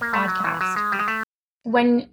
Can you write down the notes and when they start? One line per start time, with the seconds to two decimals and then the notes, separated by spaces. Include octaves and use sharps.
0.01 A#3
0.13 A3
0.28 F#3
0.44 E3
0.61 F#3
0.76 G#3
0.92 G3
0.99 G#3
1.08 A3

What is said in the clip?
podcast. When